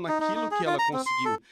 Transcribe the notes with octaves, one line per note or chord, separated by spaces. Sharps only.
D#4
D#4
D#4
G#4
F4
A#5
C4
C6
A4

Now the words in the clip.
naquilo que ela conseguiu.